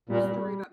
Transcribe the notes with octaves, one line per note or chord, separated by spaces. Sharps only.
A#2 G3
G3